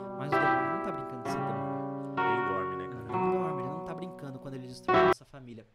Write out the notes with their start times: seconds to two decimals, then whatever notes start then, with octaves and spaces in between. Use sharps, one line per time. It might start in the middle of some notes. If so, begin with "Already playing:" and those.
Already playing: B2 G3
0.32 E4 G4
1.25 C#3 G3
2.17 F#4 A#4
3.09 B2 F#3
4.88 F#4
4.94 E3 G3 E4 G4